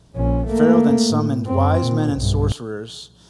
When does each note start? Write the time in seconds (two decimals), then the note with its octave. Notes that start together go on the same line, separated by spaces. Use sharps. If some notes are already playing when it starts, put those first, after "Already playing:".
0.16 A#1 C#4
0.48 A3 A#3
1.10 A2
1.47 F#2 C4
1.84 A#2
2.16 B1 G2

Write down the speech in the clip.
Pharaoh then summoned wise men and sorcerers,